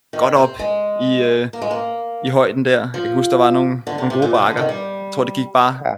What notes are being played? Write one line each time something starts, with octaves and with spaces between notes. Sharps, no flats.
D#3
C4
G#3
A#3
G#3
A#3
F3
D3
C3
C3
A#2
C3
D3
D#3
G3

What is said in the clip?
godt op i, øh, i højden der. Jeg kan huske, der var nogle, nogle gode bakker. Jeg tror, det gik bare ja.